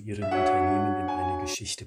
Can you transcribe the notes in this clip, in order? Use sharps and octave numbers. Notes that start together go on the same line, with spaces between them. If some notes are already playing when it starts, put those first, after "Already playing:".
E5
D4 F#4 C#5 F#5
G#5